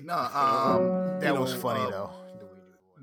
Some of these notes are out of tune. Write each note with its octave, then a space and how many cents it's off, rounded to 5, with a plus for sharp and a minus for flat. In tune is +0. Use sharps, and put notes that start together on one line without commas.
F#3 -5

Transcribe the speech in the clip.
Nah, um, that was know, funny uh, though. The Ouija board.